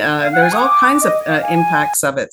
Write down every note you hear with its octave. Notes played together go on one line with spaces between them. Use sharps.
F5
F#5
G#5
D#6
D6
D#5
F5
G#5